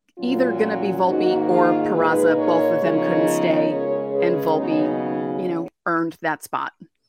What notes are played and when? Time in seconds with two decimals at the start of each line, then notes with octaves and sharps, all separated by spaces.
0.18 A#2 F#3 C#4 F4
1.05 G#2 D#3 A#3 D#4 F#4
1.50 F4 G#4
1.93 A#2 G#3 D#4 G#4 B4
2.38 A#4 C#5
2.81 C#3 F3 G#3 B3 D#4 A#4 C#5
3.69 C#3 G#3 C#4 A#4 C#5
4.13 G#4 B4
4.57 D#2 C#3 F#3 B3 D#4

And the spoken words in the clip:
either going to be Volpe or Peraza. Both of them couldn't stay, and Volpe, you know, earned that spot.